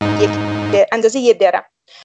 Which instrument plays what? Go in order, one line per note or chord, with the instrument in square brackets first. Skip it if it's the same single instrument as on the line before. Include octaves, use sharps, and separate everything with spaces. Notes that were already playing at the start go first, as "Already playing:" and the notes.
[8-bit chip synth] G#2 D#4